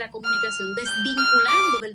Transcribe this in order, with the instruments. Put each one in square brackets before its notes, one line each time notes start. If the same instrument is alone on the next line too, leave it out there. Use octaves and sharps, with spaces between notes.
[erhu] F6
G6
F6
D6